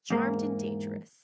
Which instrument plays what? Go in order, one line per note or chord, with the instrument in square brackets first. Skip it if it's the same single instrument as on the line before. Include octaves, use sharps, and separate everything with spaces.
[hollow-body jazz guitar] E2 G#2 A#3